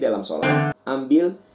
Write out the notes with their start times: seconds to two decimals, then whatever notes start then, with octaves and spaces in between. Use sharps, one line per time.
0.43 E2 D3 C4